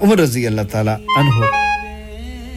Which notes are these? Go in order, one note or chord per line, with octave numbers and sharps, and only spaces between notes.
C6
A#5
D#6
C#5
G#5